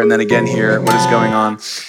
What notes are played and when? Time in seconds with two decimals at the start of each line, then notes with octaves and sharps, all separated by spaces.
0.02 G#4
0.31 C3 F3 F#3 F4
0.87 B3 A5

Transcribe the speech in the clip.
And then again here, what is going on?